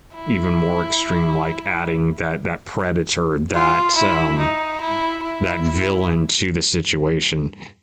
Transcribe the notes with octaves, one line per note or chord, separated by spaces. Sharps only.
E4
F4
E4
D#4
E4
E4